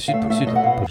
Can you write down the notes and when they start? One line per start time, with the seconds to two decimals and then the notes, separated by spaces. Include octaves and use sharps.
0.08 F5
0.13 A3 E5
0.30 A3 E5
0.46 B2 D#5
0.56 F#5
0.63 B2 F5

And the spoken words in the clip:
sud, pôle sud. Pôle